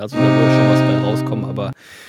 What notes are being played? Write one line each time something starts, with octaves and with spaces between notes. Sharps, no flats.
C3 D#4